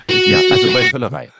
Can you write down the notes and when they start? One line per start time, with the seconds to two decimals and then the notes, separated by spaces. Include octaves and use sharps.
0.10 F#4
0.69 F#4